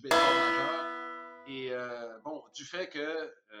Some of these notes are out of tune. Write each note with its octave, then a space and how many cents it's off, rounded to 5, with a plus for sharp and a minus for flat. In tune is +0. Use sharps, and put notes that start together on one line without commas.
B3 +0 E4 +25